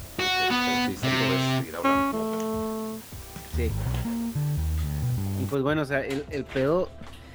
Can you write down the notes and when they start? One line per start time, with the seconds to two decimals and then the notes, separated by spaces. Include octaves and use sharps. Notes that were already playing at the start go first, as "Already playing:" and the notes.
0.19 F#4
0.51 B3
1.03 C3
1.84 C#4
2.13 A3
3.54 D#2
3.70 G#1
3.86 B1
4.05 A#3
4.35 D3
4.57 D#2
4.83 D2
5.02 B2
5.17 G2